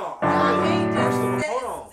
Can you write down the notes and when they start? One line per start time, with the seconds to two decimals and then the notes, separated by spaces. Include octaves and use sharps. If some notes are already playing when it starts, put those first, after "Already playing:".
0.22 F#2 D3 F3 D4
0.41 D4
0.59 A2 F#3
0.95 B2 G3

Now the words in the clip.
on. I Y'all feel. can't just first of all, hold on.